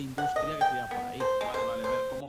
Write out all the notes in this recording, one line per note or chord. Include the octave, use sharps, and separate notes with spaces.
F#5
D#5
G5
B3
C5
G#3
C5
C5